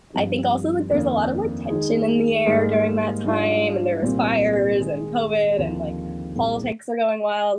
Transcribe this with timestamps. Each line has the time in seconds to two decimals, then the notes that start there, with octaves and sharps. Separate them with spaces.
0.13 G2 F3 C4 G4
0.90 F2 D#3 A#3 D4
1.68 D#3 G#3 D#4 G#4
2.46 G#2 G3 A#3 D#4 G#4
3.24 G#2 G3 D4 F4
4.02 C2 A#2 G3 C4 G4
4.79 D#3 G#3 D#4 G#4
5.58 D#2 D3 F3 C4 F4
6.35 C2 A#2 G#3